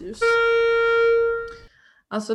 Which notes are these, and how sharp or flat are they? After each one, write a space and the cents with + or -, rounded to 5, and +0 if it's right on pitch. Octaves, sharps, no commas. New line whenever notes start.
A#4 -15